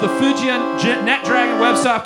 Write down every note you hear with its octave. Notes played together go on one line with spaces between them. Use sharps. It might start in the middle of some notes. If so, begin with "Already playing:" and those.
Already playing: C#4 E4 G4 C5
C#4 E4 G4
C#4 E4 G4 C#5
D5
D5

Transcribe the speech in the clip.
the Fujian NetDragon Websoft